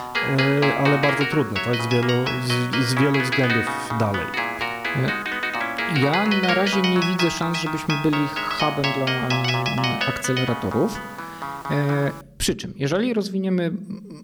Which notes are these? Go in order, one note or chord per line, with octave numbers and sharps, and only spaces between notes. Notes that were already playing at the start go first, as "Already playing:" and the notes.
Already playing: B2
A#3 G#4 B4
A#3 G#4 B4
A#2 E4 G#4
A#2 D#4 F#4
E4 G#4
A#3
F#4 A#4
F#3
F#3 C#5 E5
B4 D#5
C#3
E5 G#5
A#3
F#5 A#5
F#3 E5 G#5
F#3 B4 D#5
A#3 B4 D#5
C#3 C#4 E4
E4 G#4
B3
E4 G#4
B3
D#4 F#4
C#3
C#3
B3
F#4
A#2 E4 G#4
A#2 F#4 A#4
B3 E4 G#4
G#3 D#4 F#4
D#4 F#4
B3
D#4 F#4
A#2 F#4
C#4 E4
A#3 E4 G#4
F#4 A#4
C#3
G#4 B4
F#3
B4 D#5
D#5
A#3 A#4 C#5
B4 D#5
C#3
D#5 F#5
F#3
E5 G#5
D#3 E5 G#5
D#3
E5 G#5
D#3
D#3 E5 G#5
D#3 C#5 E5
G#3 C#5 E5
E5
A#2 D#5 F#5
A#2 C#5 E5
A#3 D#5 F#5
A#2 E5 G#5
F#5
E5 G#5
A#2
E5 G#5
A#2
D#5 F#5
B3 C#5 E5
B3
D#5 F#5
C#3
C#3
B3
E3
C#3
C#3
E3